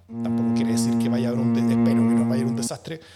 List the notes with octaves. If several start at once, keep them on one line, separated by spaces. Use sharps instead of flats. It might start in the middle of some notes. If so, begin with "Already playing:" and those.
A#2
A#2